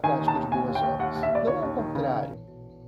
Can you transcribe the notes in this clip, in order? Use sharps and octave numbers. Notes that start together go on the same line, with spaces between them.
D#3 G#5
D#2
A5
D#2
D#2 G#5
D#2
G5
D#2
D#2 F#5
D#2
E5
D#2 D5
D#3 C#5
D#2
D#3
C#3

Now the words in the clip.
prática de boas obras. Não é o contrário.